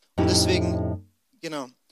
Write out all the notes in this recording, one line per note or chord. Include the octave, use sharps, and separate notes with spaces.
F2 A2 C#4 D#4 E4 G4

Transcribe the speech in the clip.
und deswegen, genau.